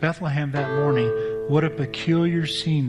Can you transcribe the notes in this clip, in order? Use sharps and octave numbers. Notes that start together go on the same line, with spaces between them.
A2 G4